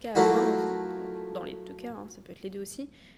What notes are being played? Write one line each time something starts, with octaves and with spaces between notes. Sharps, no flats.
F3 F#3 A3 A#3 E4 F#4